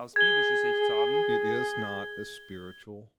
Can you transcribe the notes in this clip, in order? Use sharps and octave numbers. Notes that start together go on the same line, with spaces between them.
G#4 G#6 G7